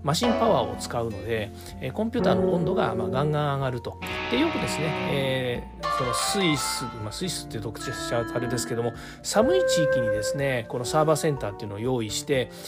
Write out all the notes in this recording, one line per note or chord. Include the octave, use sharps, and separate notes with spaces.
B3 C#4 E4
F#3 A#3 F#4 G4 A4 C#5
F#3 D#4
F4 D5 C#6
C5 F5
A3 G5
C6
A4 F6
E4 E6 G#6 A6
A#3 B3 F4
C5
F#4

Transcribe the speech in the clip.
マシンパワーを使うので、えコンピューターの温度がまあガンガン上がると。でよくですね、えー、そのスイス、まあ、スイスっていう特徴はあれですけども寒い地域にですねこのサーバーセンターっていうのを用意して